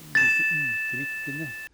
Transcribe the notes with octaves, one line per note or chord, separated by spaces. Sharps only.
A6 E7